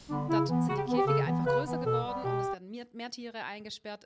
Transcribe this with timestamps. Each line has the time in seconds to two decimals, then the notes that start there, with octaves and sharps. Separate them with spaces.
0.09 D3 G3 B3 D4
0.29 C#3 E4
0.48 E3 B3
0.68 C#3 F#4
0.77 G4
0.87 E3 B3
0.98 G4
1.07 C#3 A4
1.26 E3 B3
1.46 C#3 B4
1.66 E3 B3
1.85 B2 A4
2.05 G3 B3
2.24 B2 G4